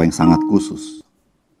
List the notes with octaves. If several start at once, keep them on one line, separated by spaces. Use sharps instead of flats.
D#4 A#5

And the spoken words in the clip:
yang sangat khusus.